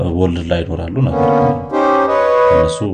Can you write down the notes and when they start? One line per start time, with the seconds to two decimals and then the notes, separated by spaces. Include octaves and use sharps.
1.10 D3 A#3 B3 C#4
1.72 C#4 D#4 G4 C5
2.08 B4 C#5 D#5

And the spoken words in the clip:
world ላይ ይኖራሉ ነገር ግን ያው ከነሱ